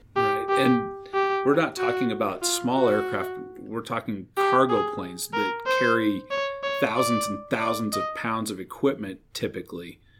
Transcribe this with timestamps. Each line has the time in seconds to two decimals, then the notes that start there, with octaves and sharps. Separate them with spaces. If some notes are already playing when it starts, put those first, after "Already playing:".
0.16 G4
0.49 G4
1.14 G4
1.78 F#4
2.42 F4
2.75 F#4
4.37 G4
4.69 G#4
5.33 A#4
5.67 C5
6.31 C#5
6.63 C#5
6.96 D5
7.60 D5
7.93 D#5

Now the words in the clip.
Right. And we're not talking about small aircraft, we're talking cargo planes that carry thousands and thousands of pounds of equipment typically,